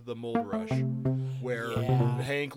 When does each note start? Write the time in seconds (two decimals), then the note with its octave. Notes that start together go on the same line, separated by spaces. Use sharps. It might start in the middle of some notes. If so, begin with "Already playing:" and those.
0.35 A#3
0.53 A3
0.71 C3
1.05 C3
1.76 A#2
1.89 C3
2.00 A#2